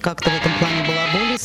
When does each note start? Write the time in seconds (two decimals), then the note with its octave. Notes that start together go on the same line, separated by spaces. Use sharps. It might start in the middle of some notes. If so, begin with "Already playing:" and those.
0.22 A#4 G#5
0.41 G2
0.65 D2 E4
0.85 E4
1.06 G#4 A4